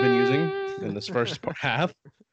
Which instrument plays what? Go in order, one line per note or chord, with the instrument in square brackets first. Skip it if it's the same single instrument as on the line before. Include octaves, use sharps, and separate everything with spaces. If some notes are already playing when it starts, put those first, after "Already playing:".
Already playing: [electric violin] G4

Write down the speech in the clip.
been using in this first half.